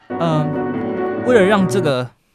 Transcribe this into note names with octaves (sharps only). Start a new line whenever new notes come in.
F#3 B3 D4 F#4
D3
F#3 B3 D4 F#4
A2
F#3 D4 F#4
A2
F#3 D4 F#4
B2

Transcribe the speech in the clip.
嗯、呃，为了让这个